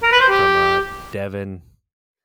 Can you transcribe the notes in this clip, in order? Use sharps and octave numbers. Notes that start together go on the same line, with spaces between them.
A#4
B4
C5
G4